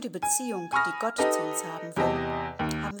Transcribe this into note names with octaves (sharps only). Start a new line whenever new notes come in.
G#5
G#5 B5 C#6 D#6 F6 A#6
D#4 G4 A4 B4 D#5
E2 C3 G4 D#5 A5
D#2